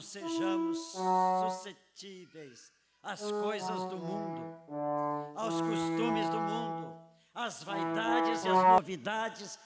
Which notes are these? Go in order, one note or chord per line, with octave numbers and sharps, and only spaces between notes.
E4
F#3
G#3
F#3
E3
D3
E3
E3
E3
F#3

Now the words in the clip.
sejamos suscetíveis às coisas do mundo, aos costumes do mundo, às vaidades e às novidades